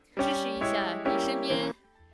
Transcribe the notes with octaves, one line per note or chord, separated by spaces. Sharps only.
G3 C#4 G4
G#3 E4 G4 C#5
G3 A#3 C#4 E4 G4
E3 A#3 C#4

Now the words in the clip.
支持一下你身边